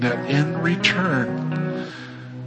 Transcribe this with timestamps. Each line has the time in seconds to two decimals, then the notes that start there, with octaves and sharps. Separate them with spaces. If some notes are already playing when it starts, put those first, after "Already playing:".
Already playing: E3
0.09 F#3
0.33 F#3
0.56 G3
0.80 G#3
1.05 F#3
1.28 D#3
1.52 F#3